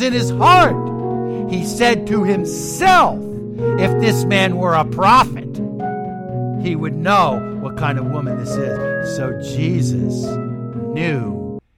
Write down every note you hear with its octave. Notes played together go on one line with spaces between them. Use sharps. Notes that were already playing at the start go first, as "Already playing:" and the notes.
Already playing: F#3
B2 A#4
B2 G#4
E4
A#3 F#4
A#3
F#4
A#3
G#3
G#3
G#3
C#3 G#4
E3
C#3
G#3
G#3
A#2
B2 A#4
G#4
B2 F#4
G#4
B2
G#3
G#3
A#2
C#3
C#3
G#3
F#3 F#5
F#3
B2
G#3
G#3
G#3
G#3 E5
G#3 E5
B2 E5
C#3 E5
G#3 D#5
D#5
G#3 C#5
D#5
E3 C#5
E3
C#3
B2
B2
G#3
A#2 E5
A#3
A#3
C#3
G#3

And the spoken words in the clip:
in his heart. He said to himself, if this man were a prophet, he would know what kind of woman this is. So Jesus knew